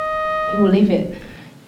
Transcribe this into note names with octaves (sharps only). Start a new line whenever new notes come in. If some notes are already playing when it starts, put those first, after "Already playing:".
Already playing: D#5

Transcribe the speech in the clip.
he will leave it.